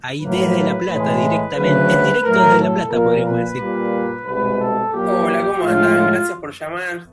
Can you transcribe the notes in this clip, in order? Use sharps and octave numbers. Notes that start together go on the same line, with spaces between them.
A2 F#3 A#3 B4
A2 E3 G#3
D2 C#3 F#3 B4
A2 F#3 A3 A#4
A4
A#2 F3 A#3 A#4
B4
A#2 G3 A#3
C2 B2 G#3 B4
A4
A#2 F#3 A#3 G4
A2 F3 G#3 F4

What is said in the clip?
Ahí desde La Plata, directamente, en directo desde La Plata, podríamos decir. Hola, ¿cómo andan? Gracias por llamar.